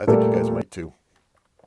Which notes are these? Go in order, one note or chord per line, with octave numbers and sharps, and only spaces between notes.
A#2 G3 A3 A#3 A4